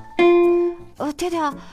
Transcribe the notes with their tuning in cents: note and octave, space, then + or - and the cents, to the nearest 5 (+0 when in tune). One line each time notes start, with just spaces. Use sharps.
F4 -5